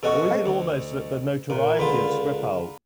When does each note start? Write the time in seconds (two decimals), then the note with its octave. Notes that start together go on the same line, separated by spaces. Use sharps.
0.03 B2 C#4 F#4 A4 D#5 C#6
0.46 D2
1.50 A#2 A#4 B4
1.79 C#2 D3 F4 B5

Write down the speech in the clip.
or is I- it almost that the notoriety of Skripal